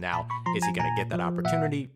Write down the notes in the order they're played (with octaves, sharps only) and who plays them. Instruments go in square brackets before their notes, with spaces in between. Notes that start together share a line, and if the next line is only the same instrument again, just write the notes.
[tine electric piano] A#2 A5 B5
B5 C#6
F3 A#5 C6
G#5 A#5
A#2 G#5 A#5
F3
A#2 E5 F#5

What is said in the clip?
Now, is he going to get that opportunity?